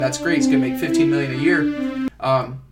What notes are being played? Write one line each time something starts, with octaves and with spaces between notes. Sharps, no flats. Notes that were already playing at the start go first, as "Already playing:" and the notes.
Already playing: D4
C4
E4
D4
C4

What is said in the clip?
That's great. He's gonna make fifteen million a year." Um,